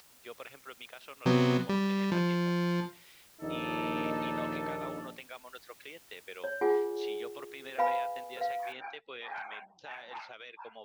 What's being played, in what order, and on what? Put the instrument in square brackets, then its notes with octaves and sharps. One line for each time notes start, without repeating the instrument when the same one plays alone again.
[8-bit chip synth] C3 F#3 B3
G3
F3
[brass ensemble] A#1 D#2 D4 D#4 A4 D#5
[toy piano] C#5
F4 G#4 F#5 G#5
B4 F5 G#5 B5
B4 F5